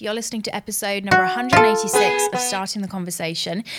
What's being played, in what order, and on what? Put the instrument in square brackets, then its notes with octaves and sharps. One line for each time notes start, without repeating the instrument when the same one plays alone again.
[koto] F#4
F4 A4
[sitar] B3 G#4 B4
B3